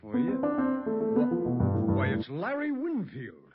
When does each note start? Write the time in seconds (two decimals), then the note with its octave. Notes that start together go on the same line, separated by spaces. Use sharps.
0.14 B3
0.28 C4
0.43 D4
0.58 C4
0.86 A3
1.01 A3
1.16 B3
1.31 F3
1.45 B2
1.60 G2
1.74 A2
1.88 G2
2.04 A2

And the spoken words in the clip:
Oh, yeah. What? Why, it's Larry Winfield.